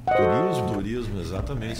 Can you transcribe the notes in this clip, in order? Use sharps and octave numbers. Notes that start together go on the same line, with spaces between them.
F#4 A4 C5 D#5 F#5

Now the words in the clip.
turismo. Turismo, exatamente.